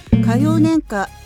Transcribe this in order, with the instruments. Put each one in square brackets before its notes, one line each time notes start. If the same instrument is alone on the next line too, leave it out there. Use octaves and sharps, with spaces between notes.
[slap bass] A#2 F#3 A3 A#3